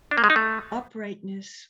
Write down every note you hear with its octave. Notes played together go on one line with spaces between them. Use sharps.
D4
A#3
G#3
D#4
A3